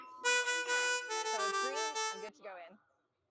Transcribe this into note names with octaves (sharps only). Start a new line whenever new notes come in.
B4
B4
B4
A4
A4
G4
G4
A4
A4